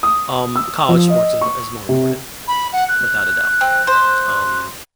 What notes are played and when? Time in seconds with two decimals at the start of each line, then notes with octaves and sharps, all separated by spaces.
0.03 D#6
0.56 E6
0.89 F3
1.09 D#5
1.41 C#6
1.89 C3
2.48 B5
2.73 F#5
2.89 F#6
3.61 C4
3.87 C5